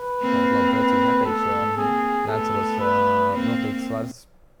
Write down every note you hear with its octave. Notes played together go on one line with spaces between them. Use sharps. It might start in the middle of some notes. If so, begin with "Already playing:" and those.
Already playing: B4
A#3 C4
B4
A3 B3 A4
A#3 C4 G#4
A3 B3 A4
B4
A#3 C4